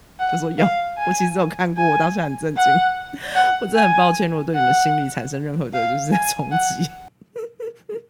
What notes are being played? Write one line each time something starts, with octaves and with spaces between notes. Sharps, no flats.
F#5
F5
G#5
G#5
F#5
F#5
G#5
F#5
F5
G#5
F#5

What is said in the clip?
就说有，我其实有看过，我当时很震惊，我真的很抱歉，如果对你们心理产生任何的就是 冲击。